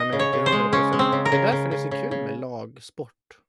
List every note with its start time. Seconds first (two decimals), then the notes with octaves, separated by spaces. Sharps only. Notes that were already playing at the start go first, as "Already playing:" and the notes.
Already playing: D#5
0.13 C#3
0.19 C#5
0.33 C#3
0.46 C5
0.52 G#3
0.72 C#3 C#4
0.93 G#3
0.99 C4
1.12 C#3
1.25 A#4
1.32 C#3
1.52 C#3
1.71 C#3
1.91 C#3
2.11 C#3